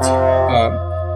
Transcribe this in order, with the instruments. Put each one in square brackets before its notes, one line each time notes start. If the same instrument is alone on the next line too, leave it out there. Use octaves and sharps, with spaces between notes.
[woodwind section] C3